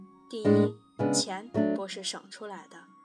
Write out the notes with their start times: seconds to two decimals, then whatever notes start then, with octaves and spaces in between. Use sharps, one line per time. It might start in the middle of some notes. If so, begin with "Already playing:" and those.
0.45 A2 G#3 D4
0.99 C#3 G#3 B3 D4
1.54 F#3 A3 D4